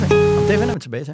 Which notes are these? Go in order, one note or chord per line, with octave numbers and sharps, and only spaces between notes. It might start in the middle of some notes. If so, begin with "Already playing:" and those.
Already playing: F#2 D3
G#4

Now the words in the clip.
synes jeg. Jamen, det vender vi tilbage til.